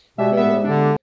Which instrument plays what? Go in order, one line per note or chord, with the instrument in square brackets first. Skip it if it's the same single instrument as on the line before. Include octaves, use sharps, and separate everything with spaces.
[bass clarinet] B2 [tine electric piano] G#3 G4 D5 [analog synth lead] E5
[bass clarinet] B3 [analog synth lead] E5
[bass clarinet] D3 [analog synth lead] D4